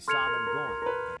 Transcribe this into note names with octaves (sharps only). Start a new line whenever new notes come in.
A4 C6 F6 G#6 C#7 F7
A#4
A#4
A#4
A#4
B4